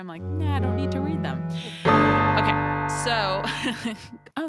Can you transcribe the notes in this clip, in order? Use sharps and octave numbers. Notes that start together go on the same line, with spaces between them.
F#2
F#3 G#3
E3
G1 A3 D4 A5 D#6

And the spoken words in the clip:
I'm like, nah, I don't need to read them. Okay, so oh,